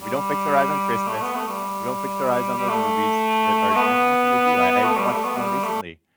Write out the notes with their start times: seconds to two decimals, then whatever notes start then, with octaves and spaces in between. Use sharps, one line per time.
0.01 G3
1.08 A3
1.22 B3
1.35 A3
1.49 G3
2.57 G3
2.69 A3
3.70 A3
3.76 B3
4.84 A3
4.98 G3
5.10 A3
5.24 B3
5.37 G3
5.64 A3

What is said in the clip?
We don't fix our eyes on Christmas. We don't fix our eyes on those movies that are have nothing to do. I, I even watched one recently